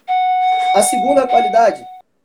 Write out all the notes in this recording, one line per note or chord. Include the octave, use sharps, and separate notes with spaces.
F#5
F#5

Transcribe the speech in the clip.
A segunda qualidade,